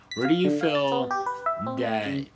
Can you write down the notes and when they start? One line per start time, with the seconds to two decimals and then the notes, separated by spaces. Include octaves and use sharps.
0.11 B6
0.25 F5
0.45 D3
0.61 F5
0.75 A6
0.92 B3
1.11 G4
1.26 B4
1.46 E5
1.67 C4
1.82 A3
2.06 C#3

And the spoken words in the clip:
where do you feel that